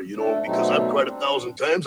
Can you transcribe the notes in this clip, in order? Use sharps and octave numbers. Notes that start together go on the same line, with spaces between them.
D2 A3 D4 A4
B2 F#3 G3 A3 C4 D#4
C4 D4